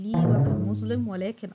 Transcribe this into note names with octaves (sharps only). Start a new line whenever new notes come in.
E3
A#2
C#3
G#2